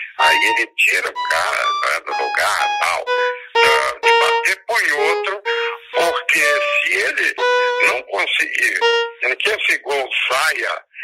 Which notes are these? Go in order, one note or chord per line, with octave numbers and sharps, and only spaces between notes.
A#5
B5
D6
G#5
G#5
B4
A#4
A#4
G#4
A#4
B4
D5
B4
A#4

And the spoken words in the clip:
Aí ele tira o cara né, do lugar tal, de bater, põe outro, porque se ele não conseguir que esse gol saia,